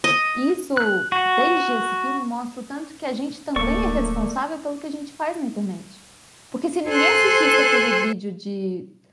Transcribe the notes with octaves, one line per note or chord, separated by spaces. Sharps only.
D#5
F#6
F#4
D1 A3 A#3 D5 C#6
A4 C5 G#5 C6 F#6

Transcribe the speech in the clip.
Isso, desde esse filme, mostra o tanto que a gente também é responsável pelo que a gente faz na internet. Porque se ninguém assistisse aquele vídeo de,